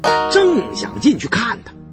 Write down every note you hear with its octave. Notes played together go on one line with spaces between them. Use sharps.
D#4 F#4 A#4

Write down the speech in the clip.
正想进去看他。